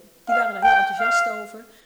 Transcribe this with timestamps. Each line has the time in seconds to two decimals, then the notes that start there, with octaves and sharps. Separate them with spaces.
0.28 F5
0.63 G5
0.98 F5